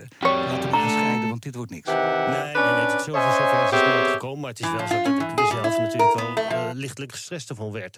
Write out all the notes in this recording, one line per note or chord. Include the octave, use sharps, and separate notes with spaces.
F2 G3 G4 C#5
D3 A3 A4 A#5
C3 D#3 E3 G4 E5 F#5
C#4 D4 B4 D5
C#4 C5 C#5 D#5 E5 G#5
B3 C4 G4 G#4 C#5 E5
E3
F3
F4
C#4
E3
G#4
G3
E4
A#4
B3
A3
F3